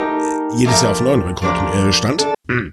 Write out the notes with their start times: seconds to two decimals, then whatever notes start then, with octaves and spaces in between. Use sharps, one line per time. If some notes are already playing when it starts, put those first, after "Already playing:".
Already playing: A3 D#4 G4 A#4
0.65 F3 A3 D4 G4 A#4
1.42 F3 A3 D4 G4 A#4
2.18 D4 A4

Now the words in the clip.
äh, jedes Jahr auf neuen Rekordstand.